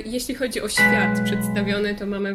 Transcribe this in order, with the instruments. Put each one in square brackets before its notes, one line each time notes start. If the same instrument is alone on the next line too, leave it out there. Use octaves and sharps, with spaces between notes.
[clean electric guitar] B1 G#3 B4 B5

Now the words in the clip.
jeśli chodzi o świat przedstawiony, to mamy